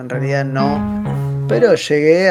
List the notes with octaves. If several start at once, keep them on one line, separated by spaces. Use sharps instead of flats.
C#3
G#3
C#3
E4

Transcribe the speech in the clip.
en realidad no. Pero llegué